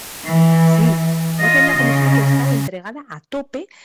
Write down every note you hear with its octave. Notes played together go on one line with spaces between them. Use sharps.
E3
F4 D#5
C#3